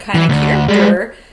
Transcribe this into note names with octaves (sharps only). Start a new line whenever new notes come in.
E3
D2 D3
G3 G#3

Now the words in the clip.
kind of character,